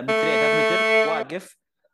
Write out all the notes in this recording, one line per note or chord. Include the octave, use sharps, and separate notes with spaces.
A3